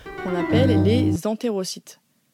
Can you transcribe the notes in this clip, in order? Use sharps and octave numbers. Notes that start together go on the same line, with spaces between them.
G4
F#4
F4
E4
G2 D#3 G3 D#4